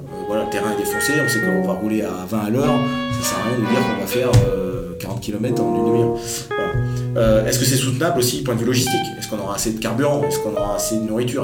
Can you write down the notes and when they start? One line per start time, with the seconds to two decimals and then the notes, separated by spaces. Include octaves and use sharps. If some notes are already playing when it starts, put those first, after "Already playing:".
0.13 G#4
0.91 A#4
1.43 F#3
2.63 B3 C#5
3.23 D#4 B4 D5
3.63 G3 A#3 F#4 G4 B4
4.11 B4
5.46 D#3 A#3 F4
6.51 G#4
6.74 B2
8.58 A#2
8.87 G5
10.23 A4
10.57 D#5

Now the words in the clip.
Euh, voilà, le terrain est défoncé, on sait qu'on va rouler à 20 à l'heure. Ça sert à rien de dire qu'on va faire 40 km en une demi-heure. Voilà. Est-ce que c'est soutenable aussi, point de vue logistique? Est-ce qu'on aura assez de carburant? Est-ce qu'on aura assez de nourriture?